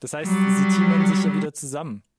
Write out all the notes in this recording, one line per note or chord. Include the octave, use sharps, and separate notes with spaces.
F#3 G3